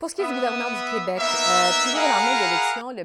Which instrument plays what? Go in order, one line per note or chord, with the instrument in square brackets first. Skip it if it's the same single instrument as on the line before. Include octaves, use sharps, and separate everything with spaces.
[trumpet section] B3 E5 D#6
A#3 B3 D#4 E5
G#4 A#4 F5 F#5 A#5 B5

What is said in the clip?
Pour ce qui est du gouvernement du Québec, euh, toujours au lendemain de l'élection, le